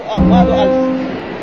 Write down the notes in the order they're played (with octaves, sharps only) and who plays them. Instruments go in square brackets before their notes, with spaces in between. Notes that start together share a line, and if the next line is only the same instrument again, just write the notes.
[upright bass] F#3 D#4 [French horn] C4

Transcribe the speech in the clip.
ماله ألف.